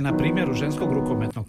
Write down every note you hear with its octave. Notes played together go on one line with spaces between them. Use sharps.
D#3 F#3 B3
D#3 F#3 B3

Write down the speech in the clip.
na primjeru ženskog rukometnog